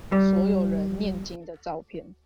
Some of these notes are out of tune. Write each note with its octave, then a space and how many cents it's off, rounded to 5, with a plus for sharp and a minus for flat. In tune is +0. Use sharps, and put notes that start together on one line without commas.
G3 -20